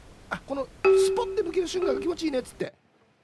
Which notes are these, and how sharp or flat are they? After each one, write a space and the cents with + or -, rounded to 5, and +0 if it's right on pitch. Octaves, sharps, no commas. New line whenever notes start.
G4 -40
G4 +10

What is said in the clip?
あこのスポッて抜ける瞬間が気持ちいいねっつって。